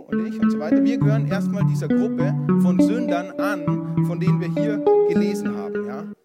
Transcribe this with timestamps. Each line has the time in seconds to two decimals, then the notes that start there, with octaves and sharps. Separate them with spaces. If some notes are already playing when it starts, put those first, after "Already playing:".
0.12 A3
0.42 A3
0.72 C#4
1.01 D3
1.31 F#3
1.61 D3
1.90 B3
2.20 D3
2.49 F#3
2.79 D4
3.08 D4
3.39 D4
3.67 E3
3.97 E3
4.27 E3
4.57 D4
4.87 G#4
5.16 G#3
5.45 G#3
5.75 G#3